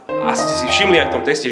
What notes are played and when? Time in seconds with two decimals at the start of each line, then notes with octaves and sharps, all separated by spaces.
0.09 D#3 C5
0.23 A#3
0.38 D#3 D#5
0.52 F2
0.67 F2 D#5 G5
0.83 F2
0.96 F2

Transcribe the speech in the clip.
asi ste si všimli aj v tom teste,